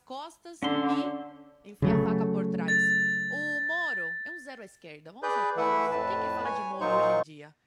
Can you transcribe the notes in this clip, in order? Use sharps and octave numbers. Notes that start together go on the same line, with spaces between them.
D3 C#4 C6
C#3 F#3 A3
A6
G#4 B4 D5 G6
E3 A3 E4 B4 E5 F#5
F2 A2 B4 A5
C#5 G#5
A#2 F#3 D#4 F4 C5 C#6